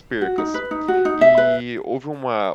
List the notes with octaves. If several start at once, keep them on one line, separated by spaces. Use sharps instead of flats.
F#4
D#4
B4
D#4
F#4
D#4
E5
B4